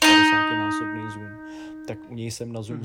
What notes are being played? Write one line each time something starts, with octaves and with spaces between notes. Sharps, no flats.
D#4 D#5